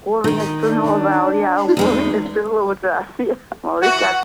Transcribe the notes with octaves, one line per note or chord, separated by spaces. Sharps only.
D#3 D#4
D4
E2 G#3 D#4
E3 F#4 F#5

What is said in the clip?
ko viņas tur novēl, jā, un ko viņas tur lūdzās. Jā. Man likās,